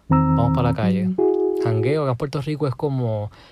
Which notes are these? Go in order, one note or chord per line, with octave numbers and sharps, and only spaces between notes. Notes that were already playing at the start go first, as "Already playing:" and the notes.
E2 D#3 C4 A#5 E6
F#3
E4 F#4 G#4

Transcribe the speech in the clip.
vamos para la calle. Jangueo acá en Puerto Rico es como